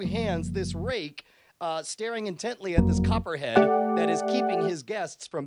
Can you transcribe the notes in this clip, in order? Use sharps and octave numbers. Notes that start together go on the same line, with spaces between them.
F#1 F3 G3 A#3
F#1 F2 F#3 A#3
A3 G4 D5 F#5